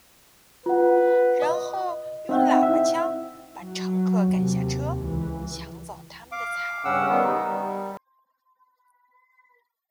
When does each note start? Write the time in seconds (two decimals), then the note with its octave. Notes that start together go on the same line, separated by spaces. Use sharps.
0.66 F4 B4 F#5
1.42 D#5
2.29 C4 D#4 E5 F#5 G5
2.63 E4 E5
3.61 F#3
4.29 D#2 C3
5.00 C#2 E3
6.32 F5 D6
6.85 G2 C#3 C#4 F#5 E6
7.09 D#3 G3 B3
7.24 D#4
7.47 G3